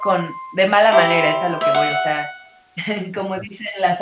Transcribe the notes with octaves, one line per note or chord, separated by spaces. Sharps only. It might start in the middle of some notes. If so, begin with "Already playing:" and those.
Already playing: C6
E4 G4 C5
E5
F#5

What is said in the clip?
con de mala manera, es a lo que voy, o sea, como dicen las